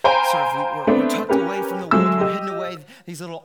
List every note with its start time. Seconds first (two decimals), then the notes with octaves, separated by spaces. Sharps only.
0.04 C5 F5 G5 G#5 A#5 B5
0.87 A3 B3 C4 D4
1.29 C#4 G4 A#4 B4
1.91 F#3 G#3 A3 E6
2.21 G4 D#5